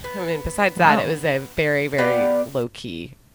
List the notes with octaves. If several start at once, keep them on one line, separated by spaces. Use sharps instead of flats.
B3
B3 G4 D5 F5